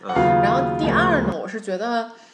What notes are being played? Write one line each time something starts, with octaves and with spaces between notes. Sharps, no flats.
F#5
D#2 C#3 F#3 B3 F4 F5
D2 C#3 F3 A#3